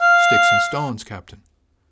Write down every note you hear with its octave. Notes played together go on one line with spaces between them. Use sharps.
F5